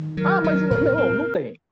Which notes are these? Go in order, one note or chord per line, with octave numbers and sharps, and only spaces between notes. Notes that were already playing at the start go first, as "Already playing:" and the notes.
Already playing: D#3
F#3 A#4
F#3 A#4
A#2
C4